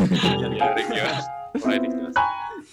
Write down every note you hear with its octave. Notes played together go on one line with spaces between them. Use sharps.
F1 G3 G#5 F7
G#4 F5 G5 G#5
B3 C4 E4 F4
G5 G#5 A#5 B5 C#6 F#6